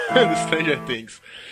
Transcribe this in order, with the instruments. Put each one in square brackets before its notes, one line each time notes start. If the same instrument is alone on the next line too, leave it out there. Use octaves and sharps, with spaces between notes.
[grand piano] E3 A3 E4 G4 [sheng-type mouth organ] F5